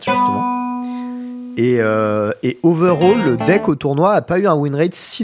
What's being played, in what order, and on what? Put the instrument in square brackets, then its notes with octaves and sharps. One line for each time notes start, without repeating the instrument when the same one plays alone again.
[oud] B3 B4
D#2 C4
[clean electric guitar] G#2 D3 D#3 [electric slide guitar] A#3 [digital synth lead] A#5
[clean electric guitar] E3
[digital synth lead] A3 [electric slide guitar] D4 [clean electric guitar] G5